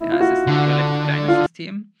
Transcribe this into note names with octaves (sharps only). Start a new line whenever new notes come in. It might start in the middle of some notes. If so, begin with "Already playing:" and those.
Already playing: D#4 E4
F4
F#4
D3
F4